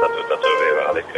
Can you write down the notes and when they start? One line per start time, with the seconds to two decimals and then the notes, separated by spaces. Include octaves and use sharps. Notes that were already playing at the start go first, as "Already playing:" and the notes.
Already playing: A#4
0.43 C5